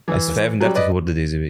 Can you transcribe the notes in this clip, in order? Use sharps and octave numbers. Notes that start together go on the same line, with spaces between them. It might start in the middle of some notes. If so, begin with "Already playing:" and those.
E3
F#3 G3
B4 D5 D#5